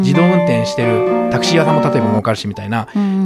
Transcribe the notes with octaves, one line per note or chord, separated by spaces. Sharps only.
D5 A5 C6
F3 D#4 F#4 D5
F3 A#3
G3 D5 F#5
A#3 A#4 E5
A#2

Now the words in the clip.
自動運転してるタクシー屋さんも例えば儲かるしみたいなうん。